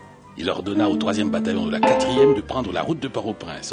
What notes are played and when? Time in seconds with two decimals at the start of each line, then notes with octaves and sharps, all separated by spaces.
0.74 D#4
0.92 A3
1.83 C4 C5 E5 A5
2.17 G#4